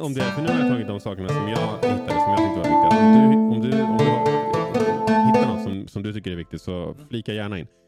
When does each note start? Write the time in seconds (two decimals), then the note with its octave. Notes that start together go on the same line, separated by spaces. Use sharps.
0.20 G3
0.47 B3
1.29 D3
1.56 E3
1.83 B3
2.10 D4
2.37 E4
2.64 D4
2.91 A3
3.72 A3
3.99 D3
4.26 D3
4.53 E3
4.74 B3
4.80 A3
5.07 A3
5.34 B3